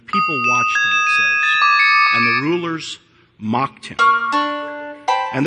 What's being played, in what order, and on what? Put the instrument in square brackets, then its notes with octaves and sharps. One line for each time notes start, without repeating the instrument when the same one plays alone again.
[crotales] D#6
E7
G#6
E7
D#7
A6
D6
C#7
D6
D7
[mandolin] A#3 A#4 C#6 F6
D4 C#6
C5 G5 A5 B5